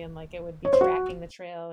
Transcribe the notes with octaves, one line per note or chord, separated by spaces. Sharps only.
C#5
C5
F#4